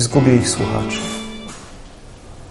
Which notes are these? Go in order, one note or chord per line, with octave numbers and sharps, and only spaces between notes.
F#2 E4
G3 A3 E4
D5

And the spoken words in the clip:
zgubie ich słuchaczy.